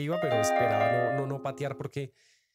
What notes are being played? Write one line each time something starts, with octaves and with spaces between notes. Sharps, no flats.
D#5
F5
C4 F4 G#4 D#5 G5
G5
D5 F5
D#5
D5 F5